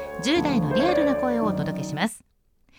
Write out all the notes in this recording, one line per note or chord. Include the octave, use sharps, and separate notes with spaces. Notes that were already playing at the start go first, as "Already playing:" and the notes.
Already playing: D2 C#5
D2 D3 F3
C5
C#5
D5
F#2 D#3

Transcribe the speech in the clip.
10代のリアルな声をお届けします